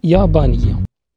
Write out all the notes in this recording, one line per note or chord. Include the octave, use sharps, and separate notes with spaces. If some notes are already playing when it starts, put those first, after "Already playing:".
F#1
E2
G1 F#2